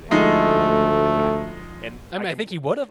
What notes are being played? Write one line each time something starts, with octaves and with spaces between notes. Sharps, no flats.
D2 F3 G#3 A3 D#4